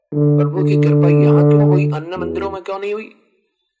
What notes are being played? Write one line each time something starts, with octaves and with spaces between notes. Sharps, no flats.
D3
D3
E2